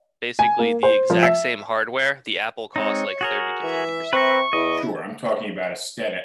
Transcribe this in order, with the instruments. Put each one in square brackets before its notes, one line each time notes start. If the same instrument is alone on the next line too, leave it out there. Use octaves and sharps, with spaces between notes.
[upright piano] G#5
A#3
C5
F3
E5
[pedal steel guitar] G#3 C4 D#4 [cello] C#5
[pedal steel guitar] F#4 G#4 A#4
[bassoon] E3 [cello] E5
[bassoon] C4 [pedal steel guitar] B4 A#5 [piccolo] C#6
[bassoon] E2 [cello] E4 [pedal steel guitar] D#5